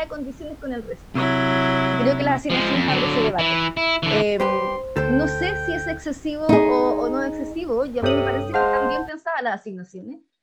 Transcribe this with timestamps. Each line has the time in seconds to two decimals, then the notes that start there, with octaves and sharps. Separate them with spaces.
1.15 C3 F#3 E4
2.50 F3 G#3
2.74 F2
2.88 D3 F#3
3.39 E3 E4
3.77 E4
4.03 D3 E3
4.40 G2 G4 B4 C5 C6
4.96 D2 A4 C5 G5
5.13 G5
6.49 D#4 G#4
8.02 G2 C3 A4 C#5 G5 D#6 F#7
8.54 G#3 C5 F5 F#5 A5 F6 G6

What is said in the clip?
de condiciones con el resto. Creo que las asignaciones abren ese debate. Em, no sé si es excesivo o, no excesivo, y a mí me parece que están bien pensadas las asignaciones.